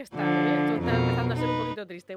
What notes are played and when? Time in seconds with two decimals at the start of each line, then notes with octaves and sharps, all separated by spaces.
0.14 D3 F3
0.80 F2 B2 A#4
1.35 D#4 B4